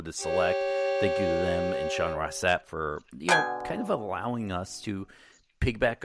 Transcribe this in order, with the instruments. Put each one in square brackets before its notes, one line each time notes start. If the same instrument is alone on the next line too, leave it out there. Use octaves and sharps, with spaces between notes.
[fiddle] G4 C#5
[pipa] B2 D3 G5 G#5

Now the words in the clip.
to Select. Thank you to them and Sean Ross Sapp for, you know, kind of allowing us to piggyback